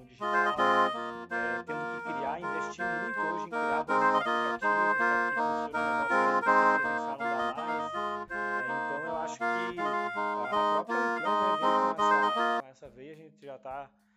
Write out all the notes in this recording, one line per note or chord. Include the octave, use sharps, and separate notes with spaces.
G#3 F4 D#5
C5
D#5
G#3 C4 F4 D#5
A#3 F4
A#3 F4 C5
A#3 F4 A#4
A#3 D#4
G#3 F4 A#4
A#3 F4 C5
G#3 D#4
A#3 D#4 A#4
G#3 C4 D#4 A#4
C5
D#5
F5
A#3 F4 D#5
G#3 D#4 C5
A#3 F4
A#3 D#4
A#3 D#4 A#4
G#3 C4 F4
A#4
G#3 C4 D#4 C5
A#3 D#4
A#3 F4 F5
D#5
A#3 D#4 D#5
F5
D#5
G#3 F4
G#3 F4 C5
A#3 D#4
A#3 D#4
A#3 F4 F5
G#3 F4 F5
D#5
F5
G#3 D#4
F5
G#3 D#4 D#5
A#3 F4
F5
G#3 D#4 D#5
G#3 C4 D#4
G#3 D#4 D#5
C5
D#5
A#3 F4